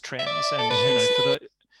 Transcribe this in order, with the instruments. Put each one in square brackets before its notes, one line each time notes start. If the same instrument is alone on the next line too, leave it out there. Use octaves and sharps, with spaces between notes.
[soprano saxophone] E5
D5
A4
B4
B4